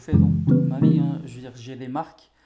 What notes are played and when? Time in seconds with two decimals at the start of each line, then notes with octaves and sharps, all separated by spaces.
0.12 F#2 C#3 E3 G#3
0.47 C#3 E3 G3 B3
0.81 C#3 E3 G3 A#3 D#4